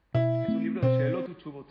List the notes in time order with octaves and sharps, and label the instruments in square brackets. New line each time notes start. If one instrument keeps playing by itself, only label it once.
[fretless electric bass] B2 [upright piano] E4
[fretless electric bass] A3 C4
[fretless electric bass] B2 [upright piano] C4